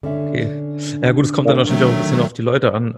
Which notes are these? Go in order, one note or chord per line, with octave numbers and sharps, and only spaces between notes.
D3 C#4 E5
D#3 F#3 A3